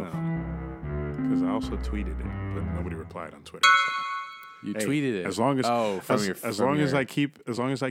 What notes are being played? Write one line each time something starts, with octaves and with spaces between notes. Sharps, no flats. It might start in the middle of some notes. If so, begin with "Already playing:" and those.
E3
C2
D2
C4
B1
G2
E2
C#6 E6 F#6 C7 C#7 D#7